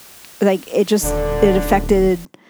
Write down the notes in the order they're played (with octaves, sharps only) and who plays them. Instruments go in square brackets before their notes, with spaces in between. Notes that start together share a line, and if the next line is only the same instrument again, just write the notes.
[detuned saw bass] D#1 [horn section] D3 D4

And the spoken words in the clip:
like it just it affected